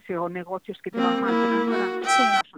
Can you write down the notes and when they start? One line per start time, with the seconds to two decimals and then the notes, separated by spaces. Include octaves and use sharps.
0.94 A#3 C4
1.24 A#3 E4
1.71 F#4
2.05 E5 G5